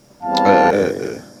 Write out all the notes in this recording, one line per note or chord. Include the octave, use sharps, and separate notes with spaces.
E2 E3 G3 C4 F5 A5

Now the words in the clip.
เออเออเออเออ